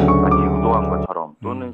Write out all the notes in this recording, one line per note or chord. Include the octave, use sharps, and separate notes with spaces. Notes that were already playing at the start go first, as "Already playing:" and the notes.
Already playing: D2 C#3 F#3
C#6
D6